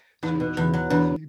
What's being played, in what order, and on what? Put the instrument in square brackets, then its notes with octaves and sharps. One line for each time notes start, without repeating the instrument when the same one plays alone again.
[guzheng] E2 [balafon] D#4
[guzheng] B2
E2
F#3
[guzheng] E2 [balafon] D4